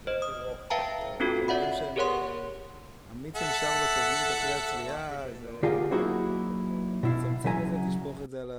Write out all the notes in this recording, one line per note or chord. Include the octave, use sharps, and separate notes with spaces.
C5 D#5
D#6
B4 E5 F5 G5 A5 A#5
C4 D4 F4 F#4 A4
D5 E5 F#5 B5
G4 G#4 A#4 C#5 F#5 C6
A4 E5 F#5
D3 F4 G4 G#4 A#4 F5
F#3 A#3 D#4 E4 F#4 G#4
B2 E4 F5
C#3 F#3 E5 G#5 A#5